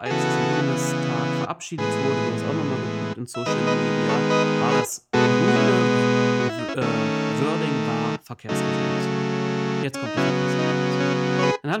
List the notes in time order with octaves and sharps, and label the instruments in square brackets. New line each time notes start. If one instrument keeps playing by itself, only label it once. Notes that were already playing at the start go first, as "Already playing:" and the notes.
[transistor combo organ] G#4
C#3 E3 B3 F#4 A4
A2 E3 G#3 B3 G#4 B4
E5
D#3 G#3 B3 B4 D#5
B4 D#5
A4 C#5
B4 D#5
C#5
G#4 B4
B2 G#3 B3 F#4 A4
F#4
C#4 E4
F#4
E4
D#4
C#4 E4
D#3 A3 C#4
C#3 F#3 A3 D#4
C#4
D#4
C#3 F#3 B3 C#4 E4
D#4
C#4
C#5
G#4 B4